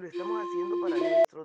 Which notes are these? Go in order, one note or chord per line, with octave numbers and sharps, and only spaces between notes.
F4
E4
F4
E5